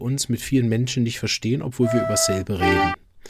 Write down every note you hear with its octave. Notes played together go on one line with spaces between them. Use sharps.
E5
D4 G4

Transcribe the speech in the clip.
uns mit vielen Menschen nicht verstehen, obwohl wir über dasselbe reden.